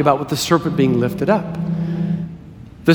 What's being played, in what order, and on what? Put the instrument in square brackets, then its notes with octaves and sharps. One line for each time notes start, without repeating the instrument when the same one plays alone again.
[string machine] E3 F3 G3